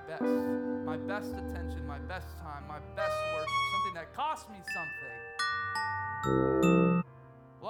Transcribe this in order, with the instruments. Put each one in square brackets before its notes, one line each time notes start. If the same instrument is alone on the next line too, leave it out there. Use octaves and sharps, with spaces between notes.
[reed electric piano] B3 D4 B4
[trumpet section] D#5
C#6
[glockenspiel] A6 E7
D6 F#6 A#6
A5 A#6
[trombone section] C2 [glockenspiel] E6
[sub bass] F3 [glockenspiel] D#6 E7